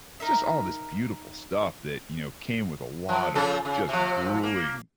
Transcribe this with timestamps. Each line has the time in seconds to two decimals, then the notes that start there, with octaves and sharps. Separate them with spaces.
0.20 D#4 A#4 E5
3.09 F3
3.35 C#3 F3 A4
3.65 C#3
3.89 C3 F3
4.44 A#3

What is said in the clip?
just all this beautiful stuff that you know came with a lot of just grueling